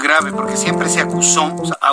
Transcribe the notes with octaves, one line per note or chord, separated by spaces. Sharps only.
G3
A3
G3
F3
F3
E3